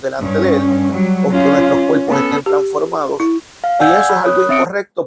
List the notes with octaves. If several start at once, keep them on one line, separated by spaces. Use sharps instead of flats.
G2 C#4
F#3 G3
C#4 F4
B3 C#4 A4
G4
E4
F5
D5 F#5 G#5 E6 G6 G#6
B5
C#5 D#6 F#6
C4 C#4 E5 D#6 C#7 D7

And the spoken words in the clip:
delante de Él o que nuestros cuerpos estén transformados. Y eso es algo incorrecto